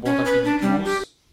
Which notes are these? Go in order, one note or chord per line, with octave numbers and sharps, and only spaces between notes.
C#4
B4
D4
G3
G4